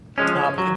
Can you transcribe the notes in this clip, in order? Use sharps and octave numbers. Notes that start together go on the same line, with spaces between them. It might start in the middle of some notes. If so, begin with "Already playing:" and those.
F3 G#3 C#4
F#3